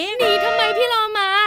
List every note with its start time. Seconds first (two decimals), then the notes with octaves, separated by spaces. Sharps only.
0.20 D#5 F5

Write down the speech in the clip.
หนีทำไมพี่โลมา